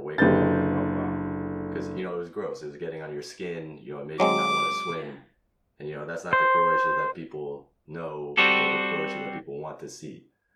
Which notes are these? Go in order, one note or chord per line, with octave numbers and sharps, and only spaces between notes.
F#1 D3 G4 B4 G6 A6
F#3 G#3 C4 D6
C5
G3 C4 F#4 G4 A4